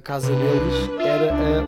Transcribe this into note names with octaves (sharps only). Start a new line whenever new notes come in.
C3 D4 B4
C2
F4 E5
C#2 D4